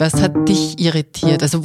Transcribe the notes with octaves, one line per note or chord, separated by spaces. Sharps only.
D3
D#3
E3